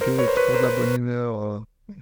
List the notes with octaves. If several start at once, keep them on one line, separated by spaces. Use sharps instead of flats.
A#4 C5
B4 C#5
A#4 C5
B4 C#5
A#4 C5